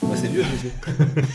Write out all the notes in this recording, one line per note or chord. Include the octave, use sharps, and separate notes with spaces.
B2 F#3 A3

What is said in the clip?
Bah, c'est vieux aussi